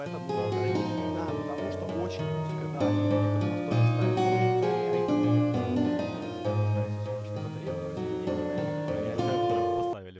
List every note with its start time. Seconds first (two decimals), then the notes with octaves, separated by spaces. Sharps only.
0.06 F3
0.29 G#4
0.37 G#2
0.52 F#4
0.68 F3
0.75 D#4
0.98 F#2
1.28 D3
1.58 F#2
1.89 F#2
2.19 D#3
2.49 F#3
2.80 G#2 D4
3.11 G#2
3.41 F3
3.71 A#2 D#4
4.01 F#3
4.17 F#4
4.32 A#2
4.62 F3 G#4
4.93 F3
5.08 D4
5.23 A#2
5.54 F#2 B3
5.76 D4
5.85 F3
5.99 D#4
6.14 F#2
6.22 F4
6.44 G#2 D#4
6.75 G#2
7.05 G#2
7.36 D#3
7.67 F2
7.97 F#3
8.27 F2 D4
8.58 D#3
8.88 F2
9.18 D3 F4
9.49 F#2